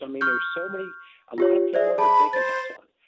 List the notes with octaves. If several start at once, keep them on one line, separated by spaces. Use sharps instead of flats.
C#6 F6 G6
F4 G4 C#5
G#4 C5 D5 E5
G#4 A5 B5
C5 A6